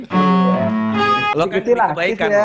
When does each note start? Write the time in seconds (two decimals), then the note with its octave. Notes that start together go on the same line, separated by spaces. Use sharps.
0.11 F#3
0.58 A2
0.97 G#4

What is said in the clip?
Iya. Aktif. Lo kan Ikuti demi lah, kebaikan, aktif ya.